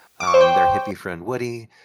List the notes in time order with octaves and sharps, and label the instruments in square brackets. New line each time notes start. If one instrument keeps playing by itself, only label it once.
[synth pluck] D6
C#6
C5
G5